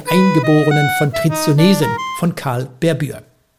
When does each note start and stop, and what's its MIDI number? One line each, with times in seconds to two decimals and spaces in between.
0.08 0.39 71
0.43 0.66 75
0.71 1.02 78
1.14 1.23 76
1.30 1.50 63
1.58 1.81 62
1.82 1.97 70
1.98 2.18 84